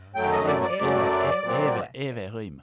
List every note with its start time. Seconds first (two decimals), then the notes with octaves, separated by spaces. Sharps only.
0.14 F#2 F#3 A3 G5
0.31 D#5
0.47 D5
0.62 D5
0.78 F#2 F#3 A3 D5
1.42 A#2 F#3 C4